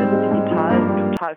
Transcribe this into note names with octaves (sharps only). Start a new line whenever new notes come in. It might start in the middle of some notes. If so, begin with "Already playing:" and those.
Already playing: G#2 G3 C4 C5
G#3
G#2
F3
G2 A#3 A#4
G3